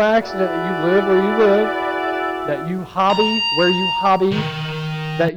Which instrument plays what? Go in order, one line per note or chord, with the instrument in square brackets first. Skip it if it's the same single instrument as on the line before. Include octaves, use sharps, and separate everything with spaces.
[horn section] E4 F#4 G#4 B4 D5 E5
[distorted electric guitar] A#5
D#3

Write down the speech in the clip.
accident that you live where you live, that you hobby where you hobby, that